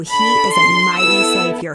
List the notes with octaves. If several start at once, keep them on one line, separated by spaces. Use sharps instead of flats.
D4 A4 B5
C6
B3 E4 A4 E6